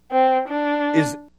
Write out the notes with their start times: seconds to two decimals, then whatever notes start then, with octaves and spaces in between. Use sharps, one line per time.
0.12 C4
0.48 D4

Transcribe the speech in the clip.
is